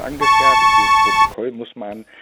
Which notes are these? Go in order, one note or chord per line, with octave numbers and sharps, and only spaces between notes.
A5 C#6